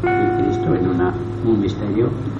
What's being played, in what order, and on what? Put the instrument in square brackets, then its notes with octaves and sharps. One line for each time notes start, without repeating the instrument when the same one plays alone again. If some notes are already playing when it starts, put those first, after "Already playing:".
[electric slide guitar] F4 F#5